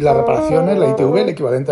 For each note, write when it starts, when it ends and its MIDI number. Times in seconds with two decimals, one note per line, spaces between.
0.09 0.33 58
0.37 0.48 63
0.51 0.64 60
0.66 0.83 50
0.83 0.96 57
0.98 1.08 43
1.11 1.25 59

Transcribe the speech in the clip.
las reparaciones, la ITV, el equivalente